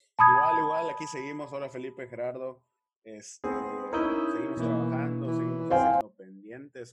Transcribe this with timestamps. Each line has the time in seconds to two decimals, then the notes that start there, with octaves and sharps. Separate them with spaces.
0.19 A5 B5 D#6 G#6
3.44 B3 C4 G#4
3.93 C#4 D#4 E4 A#4 C#5 D#6 G6
4.57 B2 E3 A#3
5.27 E3
5.70 C4 C5 F5 G#5